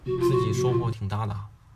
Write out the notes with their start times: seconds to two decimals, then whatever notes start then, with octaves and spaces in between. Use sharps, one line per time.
0.06 F1 F#4
0.19 F4
0.30 F1 F#4
0.54 A2 F#4
0.70 F4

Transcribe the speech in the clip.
自己收获挺大的，